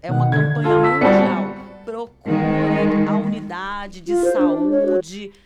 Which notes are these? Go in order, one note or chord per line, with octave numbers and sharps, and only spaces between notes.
B2 D#3 F#5
D3 G#6
F4 A4
E6 B6
G3 B3 C4 F#4 D5 G#5 A5 C#7
D#3 G#3
F4
C5
D4
D4
C#5
F#4